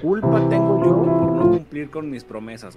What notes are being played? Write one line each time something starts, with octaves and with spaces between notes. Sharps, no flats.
C3 E3 E4
E4
C3 F4
E3
E4
F4
A2 F3 F4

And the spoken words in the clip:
culpa tengo yo por no cumplir con mis promesas.